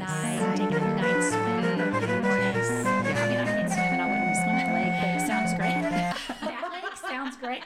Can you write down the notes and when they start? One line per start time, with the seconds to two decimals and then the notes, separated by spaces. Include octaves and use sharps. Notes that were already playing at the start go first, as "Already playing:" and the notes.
0.09 D#3
0.23 A#3
0.39 G3 A4
0.55 D4 A4
0.70 D#3 A#4
0.80 A4
0.85 A#3
1.00 F3 B4
1.15 D4
1.31 A2 A4
1.47 A#3
1.62 F3 A#4
1.76 D4 B4
1.92 A2 C5
2.01 A#4
2.07 A#3 B4
2.23 G3 B4
2.38 A#2
2.53 A#2 A#4
2.69 B3
2.84 G3 C5
2.99 A#2 C#5
3.15 A#2 D5
3.31 B3
3.45 G#3 D#5
3.62 F3
3.69 G5
3.76 F3 F#5
3.91 C4
4.07 G#3
4.22 F3
4.38 F3
4.53 C4
4.68 A3
4.83 F3
4.99 F3
5.15 D4
5.29 A3 F#5
5.45 F3
5.60 F3 F#5
5.76 D4
5.82 E5
5.91 F3 F5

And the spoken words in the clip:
night, I and taking a night swim early in the morning. Yeah. I mean, I can't swim, and I wouldn't swim in the lake, but it sounds great. that lake sounds great.